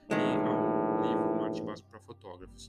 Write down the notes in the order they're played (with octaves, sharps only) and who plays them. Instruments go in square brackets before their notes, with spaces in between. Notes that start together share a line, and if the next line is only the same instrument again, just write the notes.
[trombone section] A#1 A2 E3 [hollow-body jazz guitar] D#3 G#3